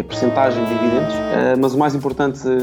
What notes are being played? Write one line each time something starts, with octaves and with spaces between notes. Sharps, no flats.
A2 D#4
E4
D#4